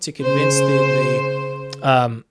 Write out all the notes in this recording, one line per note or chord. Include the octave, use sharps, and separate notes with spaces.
C#3 C5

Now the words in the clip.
to convince the the um,